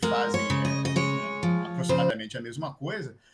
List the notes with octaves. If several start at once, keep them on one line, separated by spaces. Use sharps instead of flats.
G#3 A#4
C#5
C#3
D#5
D#5
G#3 C#5
F3
C#3 C5